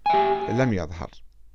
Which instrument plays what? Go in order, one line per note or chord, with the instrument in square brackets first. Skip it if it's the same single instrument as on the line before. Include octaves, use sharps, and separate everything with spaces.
[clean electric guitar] G#5
E5
G4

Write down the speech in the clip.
لم يظهر.